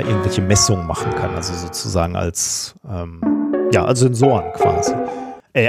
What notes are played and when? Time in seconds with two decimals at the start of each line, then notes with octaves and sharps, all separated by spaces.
0.02 A1 F#3 C#5
0.51 F5 C#6
0.97 E1 D#2 F#4 A4
3.23 A3 D4
3.53 F#4 C#5
4.22 A4 F5 F#5
4.60 G4 G#4 F5 G5
4.86 C4 G4 B4
5.08 G5